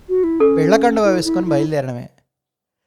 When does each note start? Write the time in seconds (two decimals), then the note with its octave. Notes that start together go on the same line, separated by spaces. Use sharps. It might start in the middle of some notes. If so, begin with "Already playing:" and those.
0.09 F#4
0.24 E4
0.40 C#4 A4
1.04 E4
1.25 E4
1.46 E4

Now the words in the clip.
బెళ్ళకండువ వేసుకొని బయలుదేరడమే.